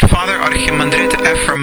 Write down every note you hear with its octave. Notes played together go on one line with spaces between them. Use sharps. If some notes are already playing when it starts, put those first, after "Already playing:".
G#3 C4 D#4 B4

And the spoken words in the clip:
Father Archimandrite Ephrem